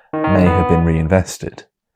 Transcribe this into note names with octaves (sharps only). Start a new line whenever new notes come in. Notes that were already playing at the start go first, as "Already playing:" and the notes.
D#3
D#3
D3
B3